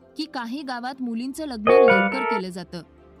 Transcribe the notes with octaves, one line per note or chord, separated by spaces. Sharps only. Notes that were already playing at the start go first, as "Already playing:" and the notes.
F#4 G#4 A#4 C5 D#5
G3 B4 F5 C#7
A4 A#4 E5